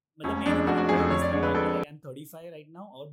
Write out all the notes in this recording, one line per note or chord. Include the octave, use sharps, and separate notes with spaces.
F1 C#4
F2 F3 G#3 D4
F1 F#4
F#4
F2 F3 G#3 G#4
A4
F2 C#5
D5
D3 G#3 C#5
B4
F2 A4